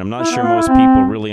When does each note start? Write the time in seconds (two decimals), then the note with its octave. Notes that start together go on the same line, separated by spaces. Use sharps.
0.19 E4
0.31 B3
0.43 F4
0.55 E4
0.67 C4